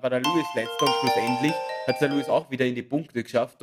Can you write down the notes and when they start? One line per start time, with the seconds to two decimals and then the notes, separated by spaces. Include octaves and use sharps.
0.24 F5 A5 C6
0.45 F5
0.66 A#4
0.79 C6
0.86 A#4 G5 A#5
1.07 D5 G5
1.27 G5 A5
1.48 C5 A5
1.69 D#5
1.89 G5
2.11 A#4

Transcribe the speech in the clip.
war der Lewis letzter und schlussendlich hat der Lewis auch wieder in die Punkte geschafft